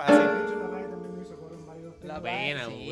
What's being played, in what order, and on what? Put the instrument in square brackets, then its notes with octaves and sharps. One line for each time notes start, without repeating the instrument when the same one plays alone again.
[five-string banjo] A3 A#3 D4 G#4